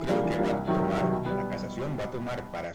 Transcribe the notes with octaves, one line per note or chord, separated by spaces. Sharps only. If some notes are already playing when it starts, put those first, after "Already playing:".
Already playing: E3
G3 A#3 D4 F4
E3
G3 A#3 D4 F4
C2
C3 D#3 F#3
C2
C3 D#3 F#3
B2
G3 B3